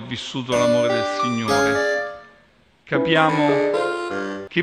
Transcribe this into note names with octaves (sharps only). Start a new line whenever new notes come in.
D4
G4
D6
C#4 G#4 F5
D5
C#4 E4 B4
C4
D3 B5
G#4 D5 D#5
F4 A4 A#4 C5
G2 F6